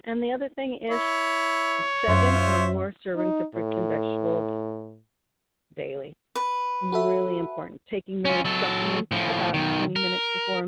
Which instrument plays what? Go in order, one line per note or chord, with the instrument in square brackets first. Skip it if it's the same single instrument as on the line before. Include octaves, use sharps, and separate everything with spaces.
[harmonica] E4 [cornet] C#5
[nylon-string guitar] F#2 [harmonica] F4 C5 E5
[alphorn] D#4
A2
[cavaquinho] B4
[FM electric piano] F#4 A4 E5
[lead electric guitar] C#4 F4
F#3 A4
A2 F3
B1 D#3
A#4